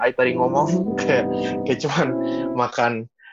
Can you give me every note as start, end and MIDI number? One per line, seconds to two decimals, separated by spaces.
0.25 0.79 43
0.25 0.79 53
0.25 0.79 55
0.25 0.79 64
0.84 1.88 33
0.84 1.88 43
0.84 1.88 48
0.84 1.88 59
0.84 1.88 63
2.03 2.55 47
2.03 2.55 60
2.03 2.55 61
2.03 2.55 64